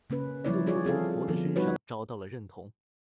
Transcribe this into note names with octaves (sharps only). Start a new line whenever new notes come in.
C#3 A#3 C#4 B4
F3 G3 A#3 E4 C#5 D5
F4 G#4 C#5 D5
C4 G#4 A4 F5
D3 F3 B3
G3 D#4 F#4 B4 C#5